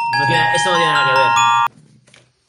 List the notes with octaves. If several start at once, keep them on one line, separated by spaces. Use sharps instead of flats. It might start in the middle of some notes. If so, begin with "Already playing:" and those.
Already playing: A#5
G#5 G#6
G#5 A#6
G#5 G7
C6
F6 F7
A#5
D6 D#7